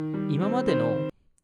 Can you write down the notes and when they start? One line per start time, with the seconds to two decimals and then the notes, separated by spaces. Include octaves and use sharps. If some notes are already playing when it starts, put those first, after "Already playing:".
Already playing: D#3
0.14 G3
0.41 C4
0.68 D#3 C5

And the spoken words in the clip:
今までの、